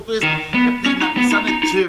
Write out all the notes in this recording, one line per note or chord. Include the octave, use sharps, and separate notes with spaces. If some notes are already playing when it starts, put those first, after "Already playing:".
D#3
B3
C#4
D#4
B3
D#4
D#4
D#4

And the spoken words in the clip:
tu jest napisane, czy